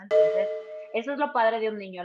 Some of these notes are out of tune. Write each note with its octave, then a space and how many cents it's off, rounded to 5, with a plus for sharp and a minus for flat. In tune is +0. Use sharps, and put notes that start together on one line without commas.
A4 +0 D#5 +0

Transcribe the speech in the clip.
Entonces, eso es lo padre de un niño.